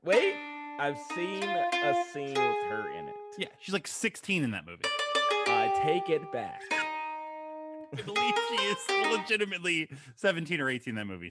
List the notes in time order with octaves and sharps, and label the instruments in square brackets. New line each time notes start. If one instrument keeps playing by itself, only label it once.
[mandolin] D#4
D4
D#4
F4
F4
G#4
D5
D5
D5
G#4
G4
D#4
G#4
A#4
C5
G4
D#4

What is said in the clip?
Wait, I've seen a scene with her in it. Yeah, she's like 16 in that movie. I take it back. I believe she is legitimately 17 or 18 in that movie.